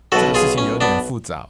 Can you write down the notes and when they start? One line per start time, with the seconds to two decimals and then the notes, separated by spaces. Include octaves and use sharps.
0.12 B1 B2 F#4 A4
0.34 F4 G#4
0.58 C#4
0.81 B3 D4